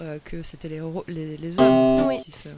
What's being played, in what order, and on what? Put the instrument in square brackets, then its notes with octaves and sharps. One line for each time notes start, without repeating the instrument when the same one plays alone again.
[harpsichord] C3